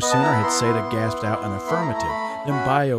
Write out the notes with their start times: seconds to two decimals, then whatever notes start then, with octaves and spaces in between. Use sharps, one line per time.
0.02 B3 D#5
0.12 A5
0.22 E4 A#5
0.32 B5
0.43 B3 C6
0.63 B3
0.84 B3
1.05 E4
1.26 B3
1.46 E4
1.67 A3 B5
1.82 A#5
1.87 A3
1.94 A#5
2.08 A3 B5
2.29 C#4
2.50 F#4 B5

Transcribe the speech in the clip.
sooner had Seda gasped out an affirmative than Bio